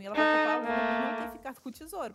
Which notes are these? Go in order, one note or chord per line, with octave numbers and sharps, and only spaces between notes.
D#4 A4
A3 A#3